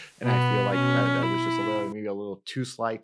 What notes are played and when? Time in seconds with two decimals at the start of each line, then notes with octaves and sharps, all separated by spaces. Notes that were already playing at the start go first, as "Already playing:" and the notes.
0.24 B2 B3
0.74 B2 C#4
1.22 E4